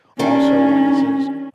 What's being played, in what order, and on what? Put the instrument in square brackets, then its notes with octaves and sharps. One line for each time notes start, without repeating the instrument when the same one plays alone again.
[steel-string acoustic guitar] D#3 G3 D4 [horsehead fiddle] C#4